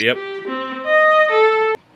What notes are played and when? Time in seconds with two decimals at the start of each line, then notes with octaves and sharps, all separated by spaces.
0.15 G4
0.48 C4
0.86 D#5
1.31 A4